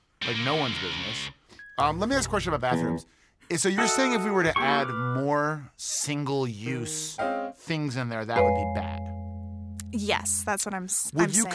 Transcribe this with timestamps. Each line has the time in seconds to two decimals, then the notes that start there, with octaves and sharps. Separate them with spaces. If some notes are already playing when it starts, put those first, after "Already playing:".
0.22 B2 G3
0.35 D3 A#3
0.76 C#2
1.59 G#6
1.79 C#2 A2
2.12 A1 F2 B2
2.72 E2 F3 A#3 B4
3.78 F#4 A4 D#5 E5
4.56 A#3 E4 G4 G#4 C#6
4.81 B4 D6 F6
6.66 D#3
7.18 G#3 C4 C#4 D#5 F5 G5
8.36 F2 G#3 B4 C#5 F5 G#5 C7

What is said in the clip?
like no one's business. Um, let me ask a question about bathrooms. Eh, So you're saying if we were to add more single use things in there, that would be bad? Yes, that's what I'm. s- Would I'm you saying.